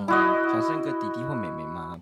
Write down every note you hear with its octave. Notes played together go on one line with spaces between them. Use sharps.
E4 F#4 D#5